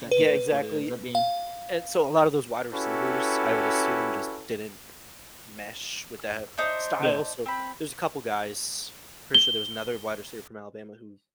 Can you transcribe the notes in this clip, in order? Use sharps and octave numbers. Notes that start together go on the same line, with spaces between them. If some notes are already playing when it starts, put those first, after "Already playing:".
B4
F5
C#4 E4 F#4 G4 A4 B4
D4 D#4 C5
C4 B5
G7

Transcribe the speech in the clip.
Think Yeah, that's what it exactly. ends up being. And so a lot of those wide receivers, I would assume, just didn't mesh with that style. So there's a couple guys. Pretty sure there was another wide receiver from Alabama who